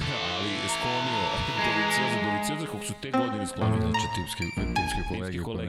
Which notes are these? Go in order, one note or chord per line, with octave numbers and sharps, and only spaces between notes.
E3 A4
A#5
G#3
C4
A2
A#5
D7
A#1
G#5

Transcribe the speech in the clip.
ali je sklonio Dovicioza, Dovicioza kako su te godine sklonio. Inače timske, timske kolege, timske kolege.